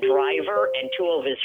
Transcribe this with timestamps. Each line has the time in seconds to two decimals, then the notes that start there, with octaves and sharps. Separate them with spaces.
0.02 G4
0.56 C5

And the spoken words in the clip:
driver and two of his